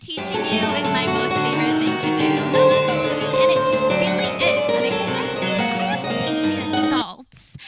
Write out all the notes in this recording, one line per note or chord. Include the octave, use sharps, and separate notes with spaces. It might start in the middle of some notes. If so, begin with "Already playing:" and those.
F#2 G4
F#3 A4
G4
A3
A4
F#2
D3 A4
D3 F#4
D3
D3 F#4
D#3 D#4
C3
D#3 F#4
D#3
D3 G4
F#2
D3 C5
D3
D#2 D5
D3
D#5
D3
D#2 C5
D2 C5
D2 C5
F#3 D5
D2 F#5
F#2 D#5
F#2 C5
D5
F#2
A#4
F#2
A#4
F#3 A4
C3
A#4
C3
D#5
F#3
A#3 F#5
F#3
F#5
C3
D#5
A#3
D#4
G2
D#4
D#4 F#5
D#5